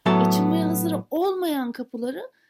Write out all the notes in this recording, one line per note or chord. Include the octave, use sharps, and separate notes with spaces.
A2 F#3 B3 A4 E5 A5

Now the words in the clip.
açılmaya hazır olmayan kapıları